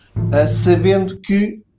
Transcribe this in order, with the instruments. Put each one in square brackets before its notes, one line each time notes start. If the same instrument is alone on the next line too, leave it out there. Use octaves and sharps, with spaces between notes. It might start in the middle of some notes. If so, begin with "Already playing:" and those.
[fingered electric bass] G1 A2 E3 F3